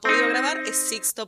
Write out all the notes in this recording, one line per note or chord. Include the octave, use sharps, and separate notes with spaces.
C4 D#4